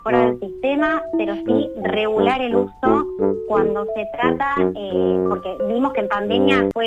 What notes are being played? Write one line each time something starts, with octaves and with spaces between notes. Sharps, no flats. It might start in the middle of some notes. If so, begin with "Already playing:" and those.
Already playing: D6
B2 F#4
F#4
E5
E4
A2 C5
F#2 G5
G2 F#5
G2 A5
A2 F#4
G2 A4
E2 A4
E5
E2 C5
F#2 D4
F#2 C5
D6
C5
C5
G2 B4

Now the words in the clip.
fuera del sistema, pero sí regular el uso cuando se trata, eh, porque vimos que en pandemia fue